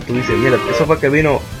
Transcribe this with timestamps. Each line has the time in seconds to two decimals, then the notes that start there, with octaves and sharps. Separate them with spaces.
0.16 D#4
0.28 F4
0.47 G4
0.68 A#4 C5 D5